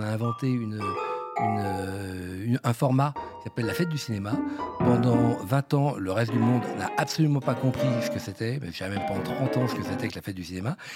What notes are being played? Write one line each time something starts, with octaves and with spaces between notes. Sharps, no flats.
B5 D6
F4 G#4 A#5 D6
F#4 A4 B4 A5 D#6 E6
F#4 G#4 F5 G5 G#5
B4 G#5
A#5
A#4
D4
B5
B1
D4
C#2 C#4 E4 G#4 D#5 C6
A#2 B3 G4 F#5 B5
C#3 F3 G#3 A#3 C4
D#4 F#4
G#4
F#2 B2 D#3
C4
C#3 A3 A#3 C4 D#4 D5
G#3 F5 G5
E2 B2 D3 F#3 A#3
C#4 D5 F#5
C#4 D#4 E4 A4 C#5
A#2 G#3 D#4 G#4 A#5 C6
A#2 C#3 F#3 B3 C4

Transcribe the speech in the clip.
a inventé un format qui s'appelle la fête du cinéma, pendant 20 ans, le reste du monde n'a absolument pas compris ce que c'était, mais je même pendant 30 ans ce que c'était que la fête du cinéma.